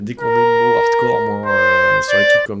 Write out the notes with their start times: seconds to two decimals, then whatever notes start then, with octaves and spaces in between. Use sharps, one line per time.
0.20 A#4
1.46 C5
2.09 D5